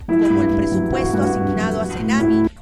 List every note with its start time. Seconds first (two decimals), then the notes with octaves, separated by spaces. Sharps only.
0.08 F#3 E4
0.30 G2
0.50 G2
0.72 F#3
0.93 F#3 F#4
1.13 G2 F#4
1.35 G2
1.56 F#3
1.76 F#3
1.99 A2
2.19 A2 E4